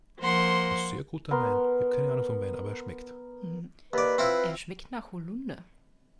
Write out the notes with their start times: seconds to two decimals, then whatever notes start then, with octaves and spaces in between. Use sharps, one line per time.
0.19 F3 A#3 C5 F#5 C6
1.31 B3 A#4 C6
3.93 D#2 B4 D5
4.18 C4 E4 F4